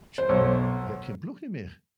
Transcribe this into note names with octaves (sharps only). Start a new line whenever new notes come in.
C5
B1 C#5